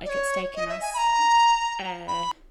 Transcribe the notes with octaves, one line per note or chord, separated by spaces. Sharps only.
D5
C#5
D#5
E5
G#5
B5
A#5
B5